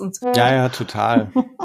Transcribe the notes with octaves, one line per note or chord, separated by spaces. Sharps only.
B3